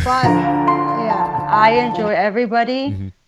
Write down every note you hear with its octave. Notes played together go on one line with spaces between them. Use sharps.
D2 D3 F3 A#5
C6
A5
A5
F3